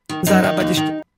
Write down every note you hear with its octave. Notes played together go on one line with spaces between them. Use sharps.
D#3
F#2 D#4
D#3
D#2
D#3